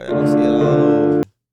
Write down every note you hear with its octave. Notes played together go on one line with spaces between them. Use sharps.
D3 A3 D4 F4
D3 A3 D4 F4